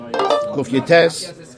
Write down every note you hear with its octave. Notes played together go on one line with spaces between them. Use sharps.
C5
G4
G5
D5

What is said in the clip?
Kuf Yetes,